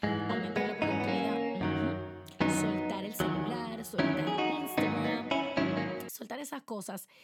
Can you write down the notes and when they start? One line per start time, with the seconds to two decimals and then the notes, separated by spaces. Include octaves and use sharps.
0.03 G#2 G#3
0.06 E3
0.29 F#3 A#3
0.56 G#3 B3
0.82 G#2 E3 D#4
0.90 C#4
1.00 B3
1.08 A#3 C#4
1.61 F#2 D#3 F#3
2.40 F#2 D#3 F#3 B3 D#4
3.20 E2 D#3 F#3
3.99 E2 D#3 F#3 C#4 E4
4.27 G#4
4.38 D#4 F#4
4.78 G#2 D#3 F#3 B3 D#4
5.04 B3 D#4
5.31 C#4 E4
5.57 G#2 D#3 F#3 C#4 E4
5.77 A#3 C#4